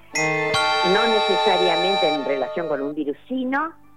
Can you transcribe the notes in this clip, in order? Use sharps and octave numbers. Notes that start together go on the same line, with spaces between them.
D#3 A4 A5 B6 C7 D#7
D#5 G5 C#6 F6 G7